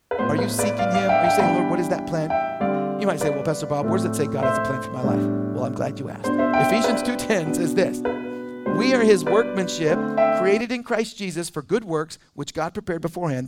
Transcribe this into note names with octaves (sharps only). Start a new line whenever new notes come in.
B4
A2 F3 B3 C5
B4
B4 D5
D5 F5
D5 F5
E5 G5
E5 G5
E3 G3 B3 D4 G5 B5
E5 G5
D3 G3 C4 D5 F5
B4 D5
A2 F3 A3 C4
C5 E5
A2 G3 B3 D4
B2 B3 D4 C5
C5 E5
E5 G5
C5 E5
B4 D5
B2 B3 D4
B4
B2 G3 D4 C5
B4 D5
D3 A3 C4 C5
E5 G5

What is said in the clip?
Are you seeking Him? Are you saying, Lord, what is that plan? You might say, well, Pastor Bob, where does it say God has a plan for my life? Well, I'm glad you asked. Ephesians 2.10 says this, We are His workmanship, created in Christ Jesus for good works, which God prepared beforehand